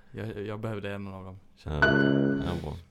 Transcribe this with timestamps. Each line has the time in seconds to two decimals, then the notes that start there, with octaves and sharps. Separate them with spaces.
1.82 C#2 F#6